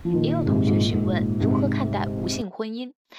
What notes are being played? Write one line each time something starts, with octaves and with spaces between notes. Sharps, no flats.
F3
A#2 D#3
G#2 C3
G#2
A#2
G#2
A#2
G#2 C3